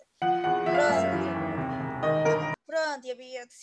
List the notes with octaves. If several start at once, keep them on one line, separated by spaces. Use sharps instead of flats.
F3 F#5
E2 F#5
F3 E5
F5
E5
F#2
E5
E3
D#2
C3
E1
D#3 D#5
G1 A#4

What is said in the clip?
Dava-se ali a volta. dava- pronto, e havia